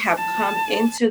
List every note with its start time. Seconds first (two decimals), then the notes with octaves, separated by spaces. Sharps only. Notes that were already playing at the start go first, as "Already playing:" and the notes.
0.17 A5